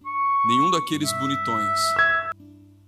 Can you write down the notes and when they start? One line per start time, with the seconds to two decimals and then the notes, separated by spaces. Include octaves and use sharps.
0.05 C#6
1.05 E5
1.96 E6 G#6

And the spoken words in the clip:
Nenhum daqueles bonitões.